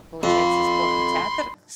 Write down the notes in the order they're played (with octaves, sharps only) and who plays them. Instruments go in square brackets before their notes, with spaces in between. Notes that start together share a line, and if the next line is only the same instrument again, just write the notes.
[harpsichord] F2 [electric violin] B5 C6